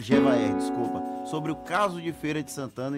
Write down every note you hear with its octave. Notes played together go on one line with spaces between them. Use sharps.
B3 C#4 F#4 A4 C#5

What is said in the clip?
Gevaer, desculpa. Sobre o caso de Feira de Santana.